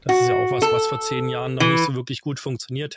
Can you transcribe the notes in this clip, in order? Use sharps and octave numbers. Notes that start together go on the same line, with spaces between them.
F#4
A4
E3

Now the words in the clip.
Das ist ja auch was, was vor zehn Jahren noch nicht so wirklich gut funktioniert